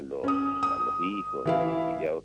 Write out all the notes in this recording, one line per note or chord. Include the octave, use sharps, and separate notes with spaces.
C#4 D#6
D#6
E3 E4 F5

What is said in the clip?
los a los hijos de los afiliados